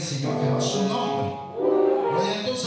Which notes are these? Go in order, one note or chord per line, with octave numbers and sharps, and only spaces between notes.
G2 A#2 A3 B3
C#3
D4 D#4 F#4 G4
G4 A#4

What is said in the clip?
Señor que va su nombre. Entonces,